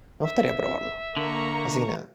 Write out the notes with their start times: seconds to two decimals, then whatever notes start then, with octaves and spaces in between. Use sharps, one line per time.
0.22 E5
1.17 D3 A#3 A#5 C#6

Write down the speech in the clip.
Me gustaría probarlo. Así que nada,